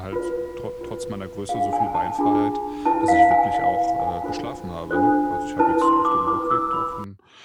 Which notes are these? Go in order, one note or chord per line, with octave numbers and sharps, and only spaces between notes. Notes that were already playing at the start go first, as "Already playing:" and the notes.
F4 B4
F4 B4
D4 F4 G#4 F5
G#5
G#5
A5
D4 F4 G#4
E4 B4 A5
F5
G#5
E4 B4 F5
F5
G#5
D4 F4 A4 C5 G#5
D4 F4 A4 C5
E4 B4 A5
C6
D6
E4 B4 D6
E6
B5